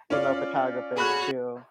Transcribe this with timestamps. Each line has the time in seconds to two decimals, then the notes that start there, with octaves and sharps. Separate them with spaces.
0.10 C#4 F4 D5
0.96 F#4 G#4 C#5 B5 F#6